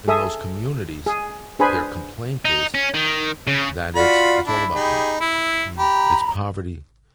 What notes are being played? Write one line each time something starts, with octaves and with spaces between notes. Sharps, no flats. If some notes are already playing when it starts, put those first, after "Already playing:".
G#4 A4 E5 D#6
G#4
D4 G#4 B4 C5 G#5 B5
D#4
C#4
D#3
C#3
F4 F#4 D5 B5
D4 E4 B5
D#4 G4 G#4
E4
G4 A#5 B5